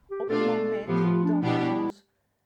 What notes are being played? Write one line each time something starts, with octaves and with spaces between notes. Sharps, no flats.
G4
B2 A3 D4 F4 A4
A2 F3 B3 G4
F4
D4
B2 B3 D4 E4 G4